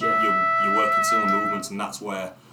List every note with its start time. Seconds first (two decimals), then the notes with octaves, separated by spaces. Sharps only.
0.03 E5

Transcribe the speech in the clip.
Yeah. you you're working similar movements, and that's where